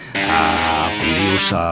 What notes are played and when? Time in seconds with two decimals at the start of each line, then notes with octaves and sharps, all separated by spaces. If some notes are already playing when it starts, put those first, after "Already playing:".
0.15 G2
0.29 G#2
0.43 G2
0.57 G#2
1.00 A2
1.09 D#3
1.19 E3
1.29 F#3
1.37 G3